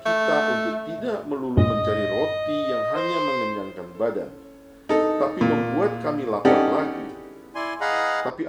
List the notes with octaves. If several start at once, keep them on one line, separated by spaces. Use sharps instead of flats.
A3
G2 A#2 G#3 D#5
C5
D#4 A4
A#2
C#4 D#4 G4 A4 D5 F#5
E4 D5 G#5 C6
G#4 D#5 F5 F#5 A#5 B5